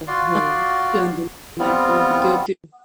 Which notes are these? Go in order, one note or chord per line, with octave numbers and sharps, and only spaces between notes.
F4 F#4 D5 C6
G3 B3 C4 F4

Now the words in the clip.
Uhum. né? Uhum. Então eu, tenho,